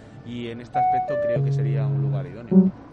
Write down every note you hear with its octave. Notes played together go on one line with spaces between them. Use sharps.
F#5
D5
C#3
F#3 G3